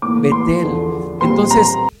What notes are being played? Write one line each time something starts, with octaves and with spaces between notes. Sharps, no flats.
A2 E3 A#3 D6
C6
E2 D3 F3
A#2 G3 C4 C6
A#5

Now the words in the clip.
Betel. Entonces,